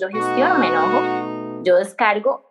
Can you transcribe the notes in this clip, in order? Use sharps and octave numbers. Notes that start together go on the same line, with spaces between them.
B2 A3 D#4 F#4